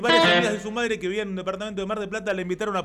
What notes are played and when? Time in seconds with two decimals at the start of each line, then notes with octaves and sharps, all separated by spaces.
0.09 E4
0.24 F3